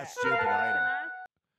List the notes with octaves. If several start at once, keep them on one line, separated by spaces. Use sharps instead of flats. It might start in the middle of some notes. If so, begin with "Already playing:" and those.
B4
A#4
F5
A5
F#5